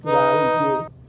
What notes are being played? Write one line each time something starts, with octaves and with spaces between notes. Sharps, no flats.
D#4 B4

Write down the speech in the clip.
줄 알지.